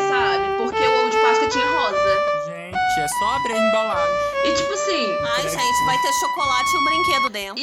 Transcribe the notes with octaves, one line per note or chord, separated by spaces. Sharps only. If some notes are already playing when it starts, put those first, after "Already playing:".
Already playing: G4
A4
A4
B4
D5
F#5
B5
E5
D5
C#5
D5
B5
C#6